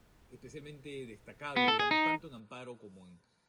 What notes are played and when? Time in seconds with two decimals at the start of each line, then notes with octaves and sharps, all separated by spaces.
1.56 B3
1.68 A4
1.79 G#4
1.91 D#4